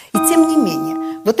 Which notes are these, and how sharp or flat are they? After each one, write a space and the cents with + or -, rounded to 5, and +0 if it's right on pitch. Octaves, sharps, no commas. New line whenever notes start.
E4 -40 G5 +0 D#6 +0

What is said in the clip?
И тем не менее, вот